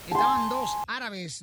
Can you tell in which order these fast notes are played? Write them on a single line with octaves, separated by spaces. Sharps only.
A5 C6 G#5